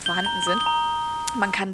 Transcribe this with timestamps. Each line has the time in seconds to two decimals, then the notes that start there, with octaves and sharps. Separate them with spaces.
0.06 G6 G7
0.25 A#5 G7
0.43 G7
0.47 D#6
0.61 G7
0.66 A#5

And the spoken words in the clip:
vorhanden sind. Man kann